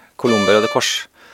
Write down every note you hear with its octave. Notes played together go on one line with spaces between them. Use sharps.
D5